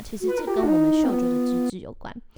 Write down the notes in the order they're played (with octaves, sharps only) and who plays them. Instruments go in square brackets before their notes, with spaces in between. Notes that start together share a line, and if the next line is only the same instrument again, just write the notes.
[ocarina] F#4
[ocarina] F4 [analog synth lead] B4
[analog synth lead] A#4
[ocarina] F4 [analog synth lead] G4
[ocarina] F4 [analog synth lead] F#4
[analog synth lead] D4
[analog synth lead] D#4 [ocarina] E4
[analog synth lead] C4 [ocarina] E4
[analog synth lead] B3 [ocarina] F4